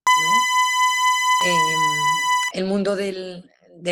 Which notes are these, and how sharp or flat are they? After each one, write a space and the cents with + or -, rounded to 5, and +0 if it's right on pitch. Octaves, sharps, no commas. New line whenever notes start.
B5 +30
B5 +15